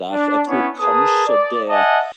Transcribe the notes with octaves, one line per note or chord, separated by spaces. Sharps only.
D4
B3 C#4 E4 C#5
G#4 A#4 B4 A5 D#6
D5
D#5 E5 F#5 G#5 A5